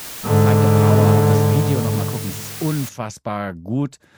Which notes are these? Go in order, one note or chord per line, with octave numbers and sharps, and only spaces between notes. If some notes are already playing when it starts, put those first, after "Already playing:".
G#2 D3